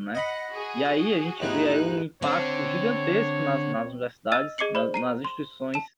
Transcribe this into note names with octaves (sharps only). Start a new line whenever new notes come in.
D#5 F#5 B5
F#4 G#4
D#2 G#2 E3 D#4 F#6
D3 C4 C#5
D#5 E6 F6 A6 D#7
G#4 D#5 D6 C7 C#7 F#7
C5 D5 B5
A#5 C7 D#7
C6
A5 E7